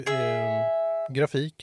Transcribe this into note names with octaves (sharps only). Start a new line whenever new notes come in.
G#4 E5